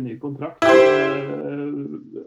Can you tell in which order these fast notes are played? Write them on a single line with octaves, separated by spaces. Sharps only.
E4 G4 C5